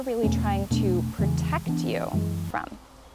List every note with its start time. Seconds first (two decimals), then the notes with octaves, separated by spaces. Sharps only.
0.23 E2 B2 A3 C#4
0.70 E2 B2 A3 D4
1.18 E2 C#3 E3 G#3
1.66 C#3 E3 B3 D4
2.13 F#2 E3 G#3